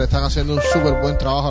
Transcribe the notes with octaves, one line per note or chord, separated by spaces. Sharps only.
D5
C5
F5
D4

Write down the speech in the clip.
Están haciendo un súper buen trabajo.